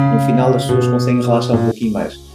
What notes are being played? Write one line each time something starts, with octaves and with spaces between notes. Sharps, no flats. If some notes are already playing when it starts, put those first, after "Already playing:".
Already playing: C#3
B2
A#2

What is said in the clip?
No final as pessoas conseguem relaxar um pouquinho mais.